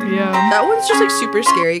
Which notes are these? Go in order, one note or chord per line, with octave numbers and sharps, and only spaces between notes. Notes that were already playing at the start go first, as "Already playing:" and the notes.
Already playing: C#4 G#4
C4 G4 A#5
C#4 F4 G#4
C#4 F4 C6